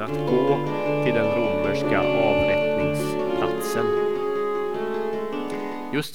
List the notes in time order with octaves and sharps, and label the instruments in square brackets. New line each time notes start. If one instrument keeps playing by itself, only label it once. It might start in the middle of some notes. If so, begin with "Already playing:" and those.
Already playing: [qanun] C#4 F#4
[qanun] D3 [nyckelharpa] F4
[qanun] B3
D3
[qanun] G#3 [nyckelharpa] D4
[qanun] D3
B3
C#4
A3
C#3
[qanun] F#3 [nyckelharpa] D4
[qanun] C#4
A3
C#4
A3
D3
[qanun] F#3 [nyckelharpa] D4
[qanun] C#4
[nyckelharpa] F4
[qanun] A3
[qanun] G#3 [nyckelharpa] G#4
[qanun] F#4
G#3
[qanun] C#4 [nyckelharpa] G#4
[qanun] G#3
F#4
[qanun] G#3 [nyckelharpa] A3
[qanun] G#4
G#3
[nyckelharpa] B3 [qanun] D4
[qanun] G#3
G#4